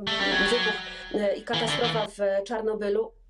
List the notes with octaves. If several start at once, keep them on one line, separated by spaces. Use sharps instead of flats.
A3
G3
F#3
E3
D3
E3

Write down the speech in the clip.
wybuch e, i katastrofa w Czarnobylu